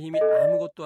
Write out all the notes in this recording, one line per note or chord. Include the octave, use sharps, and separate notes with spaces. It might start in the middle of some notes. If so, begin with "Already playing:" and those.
D#5
A4
D#5
D5